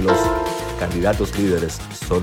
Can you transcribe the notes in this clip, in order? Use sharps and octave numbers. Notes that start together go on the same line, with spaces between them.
E4 F4 A4 A#4 C5